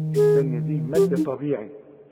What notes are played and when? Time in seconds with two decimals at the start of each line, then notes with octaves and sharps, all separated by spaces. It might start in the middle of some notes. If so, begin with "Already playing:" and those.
Already playing: D#3
0.15 G#4
0.95 F3 G4
1.16 D#4